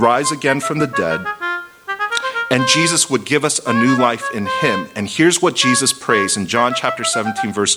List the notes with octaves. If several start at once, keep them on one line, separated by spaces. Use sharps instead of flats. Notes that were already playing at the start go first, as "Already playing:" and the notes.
C6
C6
A#5
E5
E5
C#5
A#4
G#4
F4
G4
G#4
A#4
C5
A#4
C5
C5
C#5
C#5
E5
C#5
C5
C#5
C#5
C#5
E5
E5
E5
F5
G5
G5